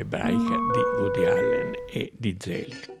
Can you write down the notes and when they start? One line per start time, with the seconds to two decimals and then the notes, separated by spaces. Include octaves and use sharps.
0.24 A#3
0.47 C#6
0.70 B4
1.19 B4
1.37 B6